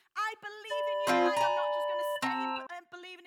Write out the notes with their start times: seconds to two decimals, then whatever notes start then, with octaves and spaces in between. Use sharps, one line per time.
0.70 D5 B5
1.07 F3 C4 F4
1.36 G#5 A#5
2.22 C4 A5 A#5 E6